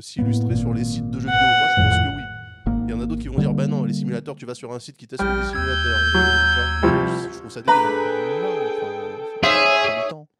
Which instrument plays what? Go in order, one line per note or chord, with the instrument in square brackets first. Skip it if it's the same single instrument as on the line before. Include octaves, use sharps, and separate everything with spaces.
[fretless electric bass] A2 A#3 B3
G#1 A#2
[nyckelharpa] F#5
[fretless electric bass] G#1 F2 A2
[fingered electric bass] G#1 A#3
D3 G3 A#3
[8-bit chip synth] A#1 F6 [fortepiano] G3 [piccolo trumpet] G5
[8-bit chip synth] D#2 E6 G#6 [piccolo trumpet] G6
[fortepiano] F#3
C2 F3
[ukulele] D4 A#5 B5 [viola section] G#4 A4 G5 [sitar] B4
[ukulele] D#4 C5 [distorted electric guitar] G#4 [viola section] C#5 [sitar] E5